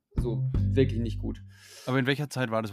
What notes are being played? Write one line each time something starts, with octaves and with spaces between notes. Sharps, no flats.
C3
G1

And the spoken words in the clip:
Also wirklich nicht gut. Aber in welcher Zeit war das?